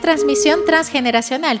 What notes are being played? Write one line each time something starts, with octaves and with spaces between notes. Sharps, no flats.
G#4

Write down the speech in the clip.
transmisión transgeneracional